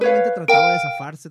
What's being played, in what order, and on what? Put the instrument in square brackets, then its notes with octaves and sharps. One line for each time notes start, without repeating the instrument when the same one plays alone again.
[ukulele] B4 C#5 F5
[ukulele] A#4 [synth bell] F5 G5 D7